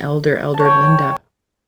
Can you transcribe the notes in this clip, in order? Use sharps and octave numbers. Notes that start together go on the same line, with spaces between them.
A5
C#5
G5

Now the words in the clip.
elder, Elder Linda,